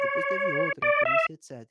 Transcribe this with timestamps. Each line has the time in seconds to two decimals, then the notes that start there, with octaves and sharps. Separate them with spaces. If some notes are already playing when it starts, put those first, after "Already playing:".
Already playing: C#5
0.82 D5
1.05 E5